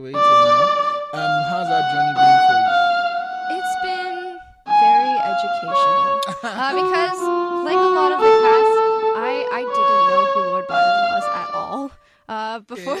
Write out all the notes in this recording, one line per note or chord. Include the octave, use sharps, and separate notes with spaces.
D5
F5
F#5
F#5
F5
F#5
G#5
F5
C#5
F#4
F4
F#4
A4
A4
B4
C#5
F5
D5